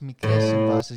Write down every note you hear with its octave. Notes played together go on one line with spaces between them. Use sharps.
A2